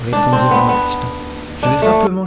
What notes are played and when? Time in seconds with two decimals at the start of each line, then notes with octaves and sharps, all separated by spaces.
0.13 D4
0.33 C4
0.51 B3
0.69 B3
1.63 D4
1.82 A3